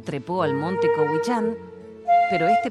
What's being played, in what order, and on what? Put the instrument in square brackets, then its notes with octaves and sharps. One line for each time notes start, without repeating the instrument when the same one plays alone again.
[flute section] A#4
F5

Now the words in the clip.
trepó al monte Cowichán, pero este